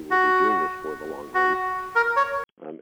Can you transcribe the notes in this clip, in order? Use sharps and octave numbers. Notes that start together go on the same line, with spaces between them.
F#4
F#4
A#4
C#5